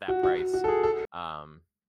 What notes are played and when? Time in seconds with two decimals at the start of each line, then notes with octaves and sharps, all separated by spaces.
0.08 F#4
0.23 F#4
0.54 F#4
0.64 A4
0.68 G#4
0.83 A4